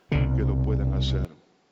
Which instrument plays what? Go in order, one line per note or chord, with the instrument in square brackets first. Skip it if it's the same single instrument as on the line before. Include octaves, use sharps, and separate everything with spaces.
[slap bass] C2 B2 D3